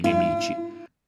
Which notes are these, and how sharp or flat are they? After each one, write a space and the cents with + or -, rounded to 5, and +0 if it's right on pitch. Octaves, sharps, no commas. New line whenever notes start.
F4 -45